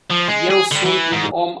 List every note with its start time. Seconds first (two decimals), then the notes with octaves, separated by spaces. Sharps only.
0.10 F3
0.28 G#3
0.50 G#4
0.71 D3 G3
0.85 E3
1.12 G#2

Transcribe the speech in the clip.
eu sunt un om